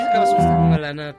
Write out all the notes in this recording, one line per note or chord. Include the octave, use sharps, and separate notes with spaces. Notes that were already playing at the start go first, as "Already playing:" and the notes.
Already playing: F5
G3
E2